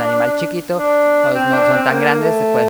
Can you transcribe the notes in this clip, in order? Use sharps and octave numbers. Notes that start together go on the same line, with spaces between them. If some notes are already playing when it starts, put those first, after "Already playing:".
Already playing: D4
D4
C4
D4
C4
A#3
A3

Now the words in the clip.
animal chiquito no son tan grandes, puedes